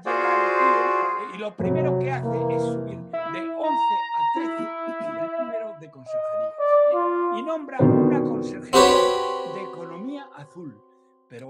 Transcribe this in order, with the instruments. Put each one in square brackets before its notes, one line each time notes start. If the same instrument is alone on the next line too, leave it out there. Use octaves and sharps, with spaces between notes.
[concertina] F4 F#4 G#4 C5 D5
[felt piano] F2 C3 [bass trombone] F#3
[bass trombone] E3 [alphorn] A#3
[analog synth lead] E4
A#5
E4
[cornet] D#5
D5
F4
[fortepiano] F2 B2 D3 D#3 B3 C5
[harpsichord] C4 F#4 G4 B4 C#5